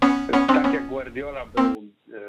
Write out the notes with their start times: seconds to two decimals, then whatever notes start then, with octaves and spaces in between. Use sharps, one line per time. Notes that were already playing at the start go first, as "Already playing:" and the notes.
0.02 B3 C#4
0.33 B3 C#4
0.48 C4 D4
0.64 B3 C#4
1.57 A#3 C4